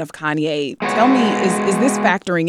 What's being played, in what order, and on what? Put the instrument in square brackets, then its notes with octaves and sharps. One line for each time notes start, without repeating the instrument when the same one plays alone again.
[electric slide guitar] G#3 B3 F#4 C#5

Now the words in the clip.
of Kanye. Tell me, is is this factoring